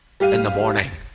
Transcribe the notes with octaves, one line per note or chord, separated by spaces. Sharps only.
G3 G4 F5 D#7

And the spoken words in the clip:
in the morning.